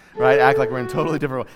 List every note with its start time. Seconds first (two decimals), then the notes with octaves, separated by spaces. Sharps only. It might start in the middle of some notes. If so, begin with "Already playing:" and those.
0.16 A4
0.71 F#4